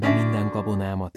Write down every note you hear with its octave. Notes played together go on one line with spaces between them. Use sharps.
D3 C#4 D4 F#4 E5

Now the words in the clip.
be minden gabonámat